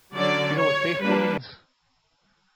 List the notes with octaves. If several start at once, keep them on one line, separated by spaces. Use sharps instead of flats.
D3 F#3 C#4 D5
C#5
G3 A#3 D4 B4